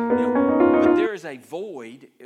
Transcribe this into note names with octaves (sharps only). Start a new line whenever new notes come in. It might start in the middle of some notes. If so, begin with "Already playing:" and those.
Already playing: A#3
B3
C#4
D#4
F4
D#4
F4